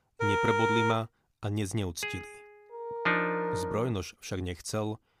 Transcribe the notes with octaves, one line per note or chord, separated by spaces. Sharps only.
A#4
G#4
A#4
F3 D4 D#4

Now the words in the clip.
neprebodli ma a nezneúctili. Zbrojnož však nechcel,